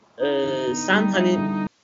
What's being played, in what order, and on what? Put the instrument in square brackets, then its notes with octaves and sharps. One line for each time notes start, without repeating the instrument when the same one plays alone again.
[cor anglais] D#4 [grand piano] E4
[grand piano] D3
B3
G3
E4
D3